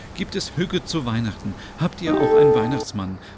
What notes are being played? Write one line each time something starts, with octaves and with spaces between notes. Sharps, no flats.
D#4
G4
A4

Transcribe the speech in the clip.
Gibt es Hügge zu Weihnachten? Habt ihr auch einen Weihnachtsmann?